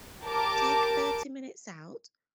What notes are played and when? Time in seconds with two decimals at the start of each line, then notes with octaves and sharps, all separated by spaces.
0.23 G4 A#4 A5 D6